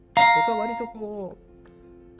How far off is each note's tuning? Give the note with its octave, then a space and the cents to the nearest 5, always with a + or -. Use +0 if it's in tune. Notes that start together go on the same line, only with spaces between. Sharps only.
F5 +5 A#5 +0